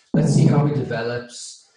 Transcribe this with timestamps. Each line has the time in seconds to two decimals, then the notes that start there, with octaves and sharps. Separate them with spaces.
0.14 D#3
0.25 C#3
0.35 C3
0.46 D3